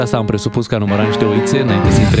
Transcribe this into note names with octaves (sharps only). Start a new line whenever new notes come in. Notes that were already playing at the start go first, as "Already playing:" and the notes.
Already playing: G#3
G2
G#2
A#2 G#3
G3
G2 F3
G3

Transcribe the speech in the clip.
asta am presupus că a numărat niște oițe înainte să intre